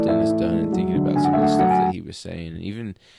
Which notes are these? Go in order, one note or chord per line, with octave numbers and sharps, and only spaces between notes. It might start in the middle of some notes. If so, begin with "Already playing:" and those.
Already playing: E3 A3 D5
A2 E5
A2
G#3
F#3
D3
D3 G#5
F#5
E5
A3 F#5
F#3 F#5
G#5